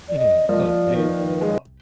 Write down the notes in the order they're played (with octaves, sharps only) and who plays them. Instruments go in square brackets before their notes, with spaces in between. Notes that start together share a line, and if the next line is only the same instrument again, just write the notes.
[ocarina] D5
D#5
[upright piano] F3 [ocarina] D5
[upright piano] D#3 [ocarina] B4
[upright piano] G#3 [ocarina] B4